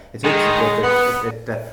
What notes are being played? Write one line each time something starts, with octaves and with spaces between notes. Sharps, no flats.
D#3 G#3
B3